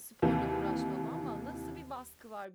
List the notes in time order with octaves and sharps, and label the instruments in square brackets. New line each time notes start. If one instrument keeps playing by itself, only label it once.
[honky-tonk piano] D#2 C3 E3